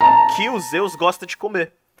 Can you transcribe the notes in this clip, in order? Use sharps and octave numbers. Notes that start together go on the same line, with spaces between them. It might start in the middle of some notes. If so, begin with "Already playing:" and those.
A5 A#5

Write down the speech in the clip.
que o Zeus gosta de comer.